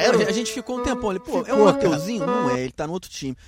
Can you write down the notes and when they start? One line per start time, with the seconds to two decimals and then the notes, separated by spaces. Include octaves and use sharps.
0.01 A3
0.76 B3
1.52 C#4
2.21 C#4
2.27 B3